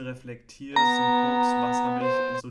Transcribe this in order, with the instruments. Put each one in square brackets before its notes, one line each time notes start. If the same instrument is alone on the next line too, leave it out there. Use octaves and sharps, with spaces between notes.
[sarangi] B3 [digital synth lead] A#5
[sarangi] C5